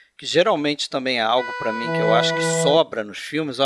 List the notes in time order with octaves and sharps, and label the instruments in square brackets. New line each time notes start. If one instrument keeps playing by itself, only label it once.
[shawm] B4
[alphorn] E3
E3